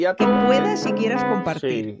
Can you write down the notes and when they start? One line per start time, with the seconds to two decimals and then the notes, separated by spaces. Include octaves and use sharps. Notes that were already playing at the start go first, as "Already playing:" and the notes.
0.20 D3 G#3 B3 C4 E4
0.82 D3 G#3 C4 E4
1.15 B3